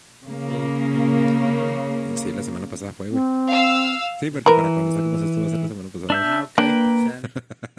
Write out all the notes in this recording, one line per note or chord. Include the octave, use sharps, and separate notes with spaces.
C#3 A#3
C4
F5 E6
E3 A#4 B4
D4 E5 G6
A#3 D4 B4 G5